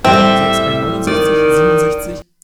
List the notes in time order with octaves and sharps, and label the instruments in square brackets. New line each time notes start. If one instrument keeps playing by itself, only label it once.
[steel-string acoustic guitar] A2 G3 [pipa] C4 [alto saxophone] E5
[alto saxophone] D#3 [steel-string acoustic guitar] D5